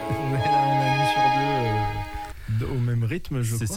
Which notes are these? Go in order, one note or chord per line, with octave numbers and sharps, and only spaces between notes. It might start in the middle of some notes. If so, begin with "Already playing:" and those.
Already playing: A3 C#4 E4 G#4
D#4 G#4 G#5
G#5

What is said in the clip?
On est là un lundi sur deux euh, au même rythme, je C'est crois.